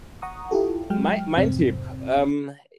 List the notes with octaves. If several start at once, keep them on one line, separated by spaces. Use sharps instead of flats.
F#5 A#5 C#6 D#6
E4 F4 G4 A4
F#3 G#3 G5 F6
F2 G#2 C3 C4